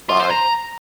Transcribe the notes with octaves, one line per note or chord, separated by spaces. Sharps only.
F4
C5
A#5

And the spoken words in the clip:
by